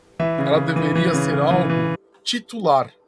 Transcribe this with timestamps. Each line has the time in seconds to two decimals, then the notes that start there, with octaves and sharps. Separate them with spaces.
0.19 E3 E5
0.38 C#3
0.57 C#3
0.76 E3
0.95 E3
1.14 C#3
1.32 C#3
1.51 E3
1.70 E3